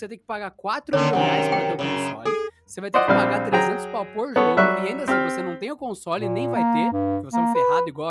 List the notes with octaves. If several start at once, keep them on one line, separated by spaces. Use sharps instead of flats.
D3 D#3 C#4 C#5
F#2 C3 D#3 D4 F#5
G5
F#2 A#2 C#3
G#4 A4
C5 D5 D#5 F#5
A#1 G3 C4 F5
F#3 G#4 G5 A#5
B3 A4 C#5
F#3 G3 E5 C#6 F#6
C4 G4 F6
A#2
A#3
G2
A#3
B4